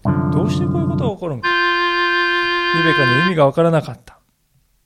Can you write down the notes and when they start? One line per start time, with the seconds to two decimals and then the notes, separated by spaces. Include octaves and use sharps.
0.05 C2 F#2 D3 F3
1.43 F4 G6